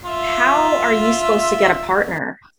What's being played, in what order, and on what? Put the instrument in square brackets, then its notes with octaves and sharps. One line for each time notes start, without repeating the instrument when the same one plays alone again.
[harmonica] F4 E5